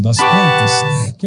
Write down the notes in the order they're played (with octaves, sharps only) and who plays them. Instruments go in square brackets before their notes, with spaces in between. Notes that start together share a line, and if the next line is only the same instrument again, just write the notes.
[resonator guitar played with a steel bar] D4 G4 G5 [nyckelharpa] B4 A5 [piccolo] F#5 [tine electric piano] B5 C#6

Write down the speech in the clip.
das contas, que